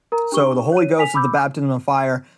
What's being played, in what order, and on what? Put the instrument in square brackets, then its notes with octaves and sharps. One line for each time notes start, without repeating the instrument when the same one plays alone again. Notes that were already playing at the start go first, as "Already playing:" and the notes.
[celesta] A#4 A#5
D4 G4 C#6 G7
C#5 D#7
G#5 B6 F7
B5 D6 E6 G6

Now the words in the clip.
So the Holy Ghost is the baptism of fire.